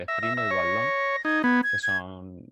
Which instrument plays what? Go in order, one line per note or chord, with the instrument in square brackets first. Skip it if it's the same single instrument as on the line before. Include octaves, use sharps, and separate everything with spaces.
[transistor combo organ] E5 [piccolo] A#6
[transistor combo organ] E5
E5
C#5
[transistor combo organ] D#4 [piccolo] G#6
[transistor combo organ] B3 [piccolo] G#6
[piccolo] G#6
G#6